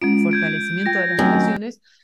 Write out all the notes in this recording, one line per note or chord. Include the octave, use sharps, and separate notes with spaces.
G#3 C#4 F4 D7
G6 G#6 D7
F4 G5 A#6
F#2 D#3 F#3 A3 C4